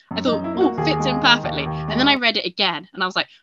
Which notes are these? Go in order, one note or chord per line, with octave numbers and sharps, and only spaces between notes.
F#2
D#4
F#2
E4
A#3
F#4
D#2 G#4
G#3
D#3
D#2
D#2
G#3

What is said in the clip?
I thought, oh, fits in perfectly. And then I read it again, and I was like,